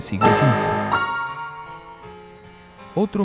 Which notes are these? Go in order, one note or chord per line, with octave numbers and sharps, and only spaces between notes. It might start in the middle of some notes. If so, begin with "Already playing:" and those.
G#1 G#4 D#5 A5 E6
A#5 C#6 F6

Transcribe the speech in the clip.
siglo XV. Otro